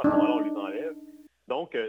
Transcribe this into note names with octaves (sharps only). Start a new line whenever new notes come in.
D4 D#4